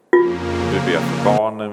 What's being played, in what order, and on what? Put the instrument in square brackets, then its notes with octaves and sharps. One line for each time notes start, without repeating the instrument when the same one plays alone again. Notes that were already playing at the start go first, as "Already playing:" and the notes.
[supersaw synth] F2 C#3 A#3 [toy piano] F4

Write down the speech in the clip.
Och vi ber för barnen,